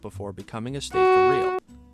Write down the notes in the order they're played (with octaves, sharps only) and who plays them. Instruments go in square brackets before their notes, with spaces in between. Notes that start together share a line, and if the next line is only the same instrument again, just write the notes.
[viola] F#4